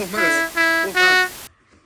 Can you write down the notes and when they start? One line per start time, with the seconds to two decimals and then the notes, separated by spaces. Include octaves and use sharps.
0.17 E4
0.56 E4
0.95 F#4